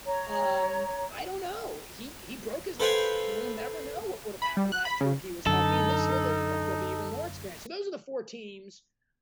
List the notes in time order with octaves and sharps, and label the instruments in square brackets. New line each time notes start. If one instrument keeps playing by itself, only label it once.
[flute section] C#5 A#5
[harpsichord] A4 B4 C5 F5 G5 G#5
[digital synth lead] B5
G3
F#6
B5
C#3
[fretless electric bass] F#2 D3 [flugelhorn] D#4 [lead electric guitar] A4